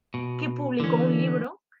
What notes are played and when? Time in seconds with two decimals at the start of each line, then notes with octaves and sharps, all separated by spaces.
0.14 B2
0.80 D3 E3 C#4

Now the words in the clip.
que publicó un libro